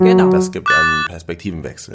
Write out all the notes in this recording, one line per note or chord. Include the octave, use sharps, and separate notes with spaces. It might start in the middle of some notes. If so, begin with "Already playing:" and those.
Already playing: F#3
D6 F#6 A6